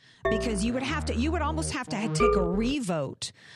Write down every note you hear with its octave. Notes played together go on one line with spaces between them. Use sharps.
A#1 G4 E5
A#2
D#2
D#3
A1 G#4 A4 B4
F1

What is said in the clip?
because you would have to you would almost have to take a revote